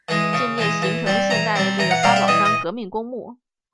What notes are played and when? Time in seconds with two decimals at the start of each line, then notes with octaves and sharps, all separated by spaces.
0.09 E3 G#3
0.33 C#3
0.58 E3 G#3
0.82 E3
1.06 G3 C4
1.30 E3 A#5
1.56 G3 C4
1.79 E3 A#5
1.91 F#5
2.03 G3 C4 F5
2.16 E5
2.28 E3 D#5
2.45 D#5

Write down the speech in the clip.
渐渐形成了现在的这个八宝山革命公墓。